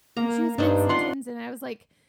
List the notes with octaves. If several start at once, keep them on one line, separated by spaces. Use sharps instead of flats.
A#3 A#5
G2 D4 D#4 C5
F4 F#5 C6